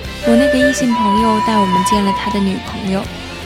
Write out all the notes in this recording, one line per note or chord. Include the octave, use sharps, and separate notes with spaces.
D5
B5